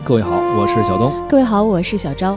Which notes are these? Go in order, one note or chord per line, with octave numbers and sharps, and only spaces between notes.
F4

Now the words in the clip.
各位好，我是小东。各位好，我是小昭。